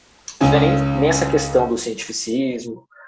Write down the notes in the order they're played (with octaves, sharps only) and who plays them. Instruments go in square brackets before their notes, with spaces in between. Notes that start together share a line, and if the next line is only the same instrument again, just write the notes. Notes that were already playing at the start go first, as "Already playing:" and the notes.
[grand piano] C#2 C#3 C#4 G#5